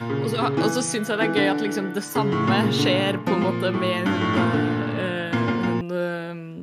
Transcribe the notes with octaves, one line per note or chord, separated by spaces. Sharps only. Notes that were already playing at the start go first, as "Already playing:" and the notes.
Already playing: A#2
C#3
C#3
E3
E3
D3
C#3
A2
A#2
C#3
D3
F3
A#2
A2
G2
A2
A2
A#2
D3
A#2
A#2
A#2